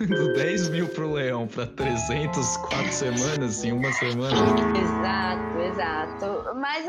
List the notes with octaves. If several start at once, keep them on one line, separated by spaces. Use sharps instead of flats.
E4 F#4 G#4 C5 G6 G7
D#2 E5 G#5 A5
F3
B2 D4
C#2
E2 A2 A3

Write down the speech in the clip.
do 10 mil pro leão pra 300, quatro semanas em uma semana. Exato, exato. Mas